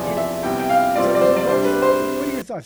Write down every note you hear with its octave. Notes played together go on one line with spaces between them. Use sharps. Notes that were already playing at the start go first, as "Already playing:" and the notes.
Already playing: E2 C3 F3 D5
E5
C3 G3 B3 E4 G5
G5
F5
C3 G3 C4 F4 D5
D5
C5
D5
C3 G3 D4 C5
B4
C5